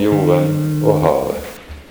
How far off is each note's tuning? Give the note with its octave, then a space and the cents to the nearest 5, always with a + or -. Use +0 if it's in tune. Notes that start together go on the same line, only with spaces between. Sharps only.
D#3 -35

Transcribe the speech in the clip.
jorden og havet,